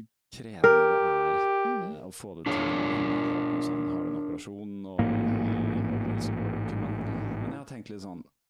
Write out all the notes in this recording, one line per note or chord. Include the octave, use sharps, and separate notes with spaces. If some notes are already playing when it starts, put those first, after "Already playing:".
G4 A#4
D4 G#4 A#4 C#5
A1 G#2 A#3